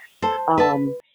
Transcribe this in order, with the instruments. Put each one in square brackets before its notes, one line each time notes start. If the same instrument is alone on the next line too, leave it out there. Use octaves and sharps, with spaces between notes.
[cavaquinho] A4 [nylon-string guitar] C5
[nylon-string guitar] B4 [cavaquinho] E5 A5